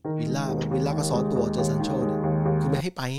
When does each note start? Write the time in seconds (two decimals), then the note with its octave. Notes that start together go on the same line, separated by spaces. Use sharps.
0.04 D#3 A#4
0.26 G#3
0.48 D#2
0.71 D#2
0.92 D#3
1.14 G#3
1.35 D#2
1.58 D#2
1.80 D#3
2.02 G#3
2.23 D#2
2.45 D#2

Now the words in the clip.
วิลล่ามั้งวิลล่าก็ซ้อนตัวเจอซันโชเนี่ยคือไม่ให้ไป